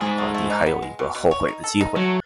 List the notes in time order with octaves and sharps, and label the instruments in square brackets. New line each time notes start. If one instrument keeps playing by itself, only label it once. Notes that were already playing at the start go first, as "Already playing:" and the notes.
[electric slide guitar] G#2 G#3 [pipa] G#4
[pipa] A3
A3
D#4
B3
G#3
B2
B2
C#5
D#4
A4
D#4
[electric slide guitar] F#3 [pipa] A3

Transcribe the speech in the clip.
啊，你还有一个后悔的机会